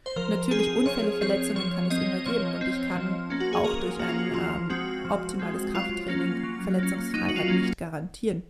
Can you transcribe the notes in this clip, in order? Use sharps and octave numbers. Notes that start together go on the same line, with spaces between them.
C5
F3 A#4
C4 G#4
F3 C#5
C4 C#5
F3 C#5
C4 D#5
F3 C#5
C4
F3
A#3 C#4
F#4
G#4
F3 A#4
A#3 C#4 F#4
F4
F#4
F3 F4
G#3 C4 F#4
F3
G#3 C4
F#3 F4
A#3 C#4
F#3
A#3 C#4
F#3 D#4
F#4
F4
A#3 C#4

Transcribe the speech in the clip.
Natürlich, Unfälle, Verletzungen kann es immer geben und ich kann auch durch ein ähm, optimales Krafttraining Verletzungsfreiheit nicht garantieren.